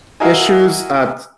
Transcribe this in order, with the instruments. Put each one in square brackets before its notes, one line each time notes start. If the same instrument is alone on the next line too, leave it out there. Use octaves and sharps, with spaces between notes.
[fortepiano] E4 F#4 A#4 D#5 F5 G#5